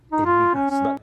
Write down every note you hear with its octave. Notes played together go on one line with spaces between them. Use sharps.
D#4
F4
C#4
C#4